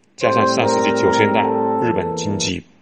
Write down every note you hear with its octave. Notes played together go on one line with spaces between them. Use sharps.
A2 G3 C4 C5
A#4
A4
E2 E3 A#3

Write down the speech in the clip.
加上上世纪九十年代日本经济